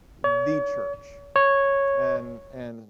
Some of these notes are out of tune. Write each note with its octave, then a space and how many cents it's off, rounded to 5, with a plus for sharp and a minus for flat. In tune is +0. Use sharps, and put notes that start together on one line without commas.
C#5 +40
C#5 -5